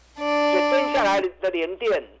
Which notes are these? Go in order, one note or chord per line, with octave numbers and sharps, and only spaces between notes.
D4 D5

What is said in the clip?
所以蹲下来的联电，